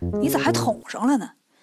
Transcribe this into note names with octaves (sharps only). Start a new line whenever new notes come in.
F2
G#3
C#3
C#3
A#2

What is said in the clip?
你咋还捅上了呢？